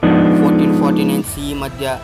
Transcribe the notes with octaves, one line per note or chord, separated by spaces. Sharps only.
F3 G#3 B3 D4 D#4